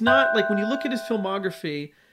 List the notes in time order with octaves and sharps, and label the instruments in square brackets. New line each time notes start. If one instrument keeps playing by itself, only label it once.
[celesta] E5 G5 C6 F#6 G6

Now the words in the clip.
not like when you look at his filmography,